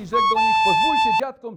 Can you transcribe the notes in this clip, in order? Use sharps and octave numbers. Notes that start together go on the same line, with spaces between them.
C#6
A5